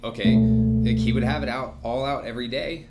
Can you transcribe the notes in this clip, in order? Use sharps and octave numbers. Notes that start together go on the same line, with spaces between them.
C#2 B2 A3